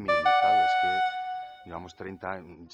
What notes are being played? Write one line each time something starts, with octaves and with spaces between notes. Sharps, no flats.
D5
F#5
F#5